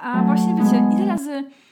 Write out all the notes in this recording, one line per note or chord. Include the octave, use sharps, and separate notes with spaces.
F#3 A3
G#3 B3